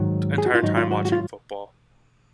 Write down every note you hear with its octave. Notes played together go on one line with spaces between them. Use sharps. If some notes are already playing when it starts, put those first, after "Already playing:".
Already playing: G#2 D#3 F#3
G#4
F#4
F4
G#2 D#3 F#3 D#4
F4
F#4
F#4
F4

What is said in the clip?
entire time watching football.